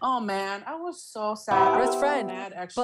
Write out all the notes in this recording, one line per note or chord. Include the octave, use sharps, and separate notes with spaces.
B3 C4 E4 G4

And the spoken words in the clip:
Oh man, I was so sad. I was friend, so mad actually.